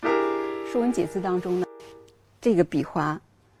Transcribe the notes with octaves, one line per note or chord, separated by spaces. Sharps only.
D4 E4 G4 G#4 A#4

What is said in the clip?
《说文解字》当中呢，这个笔画，